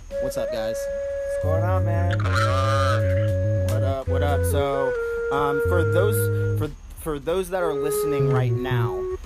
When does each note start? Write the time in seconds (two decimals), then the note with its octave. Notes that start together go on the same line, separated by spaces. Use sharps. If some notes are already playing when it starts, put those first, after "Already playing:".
0.11 C#5
0.34 C#5
0.48 D#5
0.56 C#5
1.43 F#2
1.57 G#2
1.70 F#2
1.83 G#2
1.97 F#2
2.10 G#2
2.24 F#2
2.31 C#5
2.37 G#2
2.51 F#2
2.64 G#2
2.78 F#2
2.91 G#2
3.04 F#2
3.18 G#2
3.31 F#2
3.44 G#2
3.58 F#2
3.71 G#2
3.85 F#2
4.07 F2 B4
4.29 B4
4.51 G#4
4.74 B4
4.95 A#4
5.65 F2
5.74 F#2
5.83 G#2
7.59 G#4
8.19 C#3
8.34 B2
8.47 A#2 F#4
8.71 B2
8.77 A#2